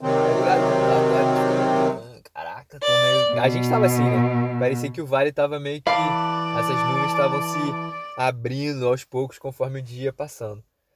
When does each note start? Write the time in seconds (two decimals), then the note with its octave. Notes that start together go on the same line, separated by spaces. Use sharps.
0.01 C3 D#3 F#3 C4
2.82 D5
3.33 B2
5.87 E3 D5 F5 A5 B5